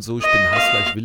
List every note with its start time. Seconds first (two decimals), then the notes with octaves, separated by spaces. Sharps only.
0.23 D#5
0.55 F5